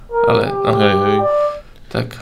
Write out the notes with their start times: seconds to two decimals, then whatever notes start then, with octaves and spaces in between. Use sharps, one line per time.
0.12 A#4
0.45 G4
1.21 D5